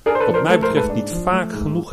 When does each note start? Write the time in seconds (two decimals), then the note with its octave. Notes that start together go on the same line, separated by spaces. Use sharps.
0.06 D4 G#4 A#4
0.15 C5
0.20 A4 B4
0.28 F3
0.34 A#4 C5
0.48 A3 A4 B4
0.62 A#4 C5
0.69 G#2
0.76 A4 B4
0.90 D4
1.11 F3
1.32 A3
1.52 G#2